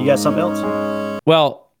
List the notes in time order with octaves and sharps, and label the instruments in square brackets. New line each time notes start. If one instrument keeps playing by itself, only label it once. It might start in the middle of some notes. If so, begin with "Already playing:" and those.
Already playing: [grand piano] G#2 G#3
[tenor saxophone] A#3
[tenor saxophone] C#4 [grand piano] D#4
[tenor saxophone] A#3
C#4
[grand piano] G#3